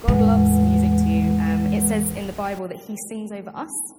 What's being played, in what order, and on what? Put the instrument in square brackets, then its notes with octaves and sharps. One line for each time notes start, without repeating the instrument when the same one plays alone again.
[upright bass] E2 A2 [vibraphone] G#3 B4 F#5